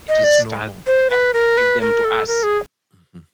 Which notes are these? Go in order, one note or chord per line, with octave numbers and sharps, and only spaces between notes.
D#5
D5
C5
B4
A#4
B4
A#4
A4
A#4
G#4